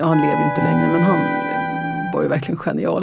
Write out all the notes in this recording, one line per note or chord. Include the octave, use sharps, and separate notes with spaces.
D4 B4 G#5
B2 E3 G5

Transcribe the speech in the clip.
han lever ju inte längre men han eh, var ju verkligen genial.